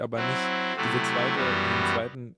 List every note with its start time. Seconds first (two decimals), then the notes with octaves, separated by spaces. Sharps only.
0.15 F#3 C4 E4
0.75 C3 F#3 A3 E4
1.35 F#2 E3 G3 B3 F#4